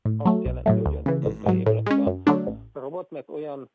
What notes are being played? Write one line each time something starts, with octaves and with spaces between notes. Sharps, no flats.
A2
F#3 A3
B1
A2 F#3 A3
D2
C#3 E3
A1
G#2 F#3
A2
G#3 C#4
F#2
D3 F#3 A3 D4
A1